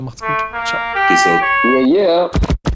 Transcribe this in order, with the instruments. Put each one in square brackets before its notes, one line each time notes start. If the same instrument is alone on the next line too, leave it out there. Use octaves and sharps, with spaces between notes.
[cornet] A3
A#3
G4
C#5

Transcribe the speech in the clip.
Macht's gut. Ciao. Peace out. Yeah, yeah.